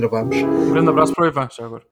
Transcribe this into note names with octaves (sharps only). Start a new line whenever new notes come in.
C#2 C#3 F3 G4
G#4
E4 G4
C#3 F3 G4 A#4